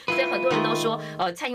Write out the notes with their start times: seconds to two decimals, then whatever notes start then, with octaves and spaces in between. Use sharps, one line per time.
0.08 B3 E4 F4 B4
0.51 D#3 G#3 A3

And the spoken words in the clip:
所以很多人都说，呃，蔡。